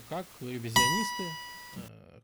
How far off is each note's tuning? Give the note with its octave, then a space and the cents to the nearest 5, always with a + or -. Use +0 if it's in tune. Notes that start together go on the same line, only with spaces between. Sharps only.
B5 -20